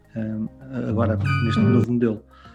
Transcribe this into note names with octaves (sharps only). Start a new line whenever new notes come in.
G2
C#3 D#6 F#6 D7
A2 D#3 G3 A3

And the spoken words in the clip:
um, agora neste novo modelo.